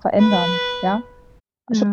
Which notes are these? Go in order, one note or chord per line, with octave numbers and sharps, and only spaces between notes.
B4